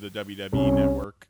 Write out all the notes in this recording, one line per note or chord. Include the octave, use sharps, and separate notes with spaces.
C2 C#4